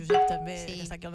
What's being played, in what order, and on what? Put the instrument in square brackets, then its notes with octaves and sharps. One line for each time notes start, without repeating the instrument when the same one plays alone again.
[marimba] G#4 F#5